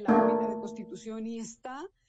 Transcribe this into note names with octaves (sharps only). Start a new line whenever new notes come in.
A3 A#3 D4